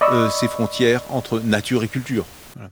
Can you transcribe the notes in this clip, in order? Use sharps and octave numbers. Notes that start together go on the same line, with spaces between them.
D5 D#5 B5 C#6 E6